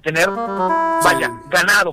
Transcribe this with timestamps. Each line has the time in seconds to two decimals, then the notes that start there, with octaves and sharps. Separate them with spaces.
0.25 G3
0.36 A#3
0.47 G3
0.58 F#3
0.69 E4